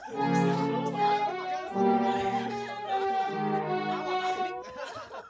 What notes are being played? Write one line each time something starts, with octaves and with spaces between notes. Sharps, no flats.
C#3 F3 A#3 G#4
A4
G#4
F#4
B2 G3 A#3 G4
G#4
G4
D#3 G#3
F#4
F#4